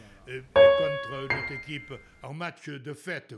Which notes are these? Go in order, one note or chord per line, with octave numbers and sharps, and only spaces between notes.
C#5
C7